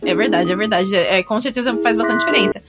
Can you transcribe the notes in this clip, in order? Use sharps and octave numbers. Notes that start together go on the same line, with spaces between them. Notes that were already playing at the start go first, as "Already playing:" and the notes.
B3 C#4 D4 E4 G#4
D#6
E4 G#4
E5 C6 D6 F#6 A#6 B6
D4 F#4 G#4 A#4